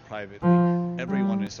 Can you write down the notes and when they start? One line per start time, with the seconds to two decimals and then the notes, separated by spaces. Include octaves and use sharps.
0.43 F3
1.08 G3